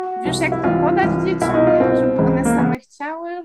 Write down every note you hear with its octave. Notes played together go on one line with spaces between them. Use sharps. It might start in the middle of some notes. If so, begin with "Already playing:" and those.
Already playing: F#4
C2 C3 F3
E4
C2 C3 E3 F4
C2 C3 E3
C2 B2 E4
D#4
F4
C2 B2 C4
C#2 C#3 E3
A#3
C#3 E3 B3